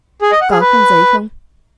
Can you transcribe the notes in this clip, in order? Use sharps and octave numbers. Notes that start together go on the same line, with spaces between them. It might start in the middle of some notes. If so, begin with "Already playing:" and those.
G#4
D#5
F#5
G#4
B4